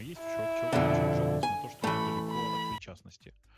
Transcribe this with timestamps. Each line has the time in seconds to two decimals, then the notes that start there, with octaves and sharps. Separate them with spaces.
0.20 E4
0.73 F2 B2 D3
1.43 G#5
1.84 E3 A3 B5
2.30 B5